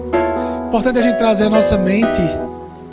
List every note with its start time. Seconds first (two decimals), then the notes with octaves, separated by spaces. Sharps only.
0.13 E4 F4 A4 C#5
0.99 C#5 E5
1.53 G#4 C5 D5
2.02 D#4 G4 B4 E5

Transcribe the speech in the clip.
Importante a gente trazer a nossa mente.